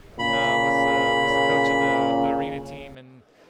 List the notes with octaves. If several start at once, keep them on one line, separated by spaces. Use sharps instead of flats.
A#2 C#3 B5